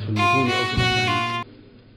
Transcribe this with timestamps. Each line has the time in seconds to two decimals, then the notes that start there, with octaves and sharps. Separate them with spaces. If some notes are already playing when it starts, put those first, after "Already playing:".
Already playing: G#2
0.16 F4
0.47 F#4
0.77 A#2 F#4
1.07 F4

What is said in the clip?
في المتون أو في الأسانيد.